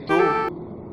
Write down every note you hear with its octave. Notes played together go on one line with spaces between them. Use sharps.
G4
A4